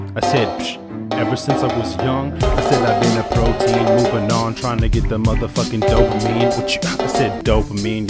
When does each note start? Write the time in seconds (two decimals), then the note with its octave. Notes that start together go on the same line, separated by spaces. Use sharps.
0.23 F3
0.37 E3
1.11 D#3
1.50 D#3
1.69 E3
1.99 F3
2.43 G#3
2.58 A3
2.66 A#3
2.73 B3
2.87 A#3
3.02 A3
3.32 F#3
3.46 G#3
3.60 G3
3.74 F#3
3.87 G3
4.05 G#3
5.82 G3
5.97 G3
6.11 F#3
6.25 F#3
6.40 G3
6.99 A3
7.15 A#3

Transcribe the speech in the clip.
I said, Psh, ever since I was young, I said I've been a protein. Moving on, trying to get the motherfucking dopamine. What you? I said dopamine.